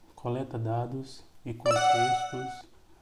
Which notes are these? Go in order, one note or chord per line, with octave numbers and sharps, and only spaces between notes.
D5
E6
F#5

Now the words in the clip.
Coleta dados e contextos